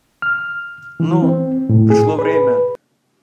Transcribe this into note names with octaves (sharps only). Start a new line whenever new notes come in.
F6
E3
C4
A2
G#4
B4